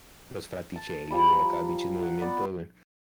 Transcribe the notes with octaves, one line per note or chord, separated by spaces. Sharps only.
A5
F3 G3 B5
A#5
F#5
B3 D5